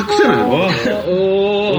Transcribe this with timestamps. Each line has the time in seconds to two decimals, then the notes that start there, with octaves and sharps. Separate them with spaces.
0.09 G#4
0.24 B3
0.38 B3
0.54 A#2
0.68 A#2
0.83 G#3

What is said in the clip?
隠せないの。わおー。